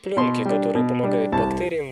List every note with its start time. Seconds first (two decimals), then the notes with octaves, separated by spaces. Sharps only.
0.17 B2 C6
0.45 G3 D4
0.75 B2
1.03 G3 D4
1.32 C2 A5